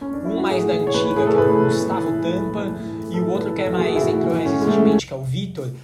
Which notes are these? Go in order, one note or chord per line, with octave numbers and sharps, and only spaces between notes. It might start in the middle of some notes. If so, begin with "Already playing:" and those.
C#4
D4
E4
F#4
A2 G#4
E3
C#5
E3 B4
A2 G#4
A4
A2 B4
E3
E3
A2
A2
E3
E3
A2
A2 A4
E3 B4
E3 A4
F#4
E3 G#4
E4
A2 F#4
E3
A2 C#4
G#3
E3 A3